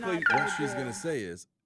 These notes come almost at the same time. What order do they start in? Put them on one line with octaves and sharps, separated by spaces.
A6 F6 G5 G#5 B6